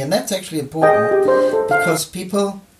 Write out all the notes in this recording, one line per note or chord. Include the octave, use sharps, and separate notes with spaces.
G#4 D#5 G5 G#5
G4
D4 C5
A4
F5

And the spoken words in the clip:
And that's actually important because people,